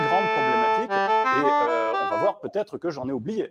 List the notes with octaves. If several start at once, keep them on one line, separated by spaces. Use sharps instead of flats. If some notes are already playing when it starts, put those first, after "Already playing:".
Already playing: A3
G3
A3
C4
D4
E4
G4
E4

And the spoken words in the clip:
grandes problématiques. Et on va voir peut-être que j'en ai oublié.